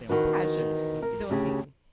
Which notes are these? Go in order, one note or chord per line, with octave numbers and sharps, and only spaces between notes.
E2 D#3 F#4 B4
A#4
D2 C#3 G4 G#4